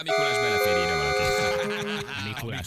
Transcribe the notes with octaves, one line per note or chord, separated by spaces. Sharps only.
G#4 E5 F#5 D6 C7
C5
G#3